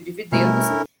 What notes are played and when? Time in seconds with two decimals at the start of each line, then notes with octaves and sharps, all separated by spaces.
0.32 B2 G3 A3 C#4 E4 A#4
0.69 D4 A4